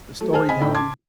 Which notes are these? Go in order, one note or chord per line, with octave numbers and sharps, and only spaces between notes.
F#3 A3
G#4 C5 G#5 A5 F6
C4 D#5 G#5 B5 B6
A2 D3 D#4 D#5 G5 B5
A5 C6 D6 G#6